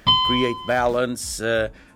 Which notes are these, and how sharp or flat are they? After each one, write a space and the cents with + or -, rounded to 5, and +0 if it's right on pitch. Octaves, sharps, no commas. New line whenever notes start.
C6 -40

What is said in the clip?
create balance, uh,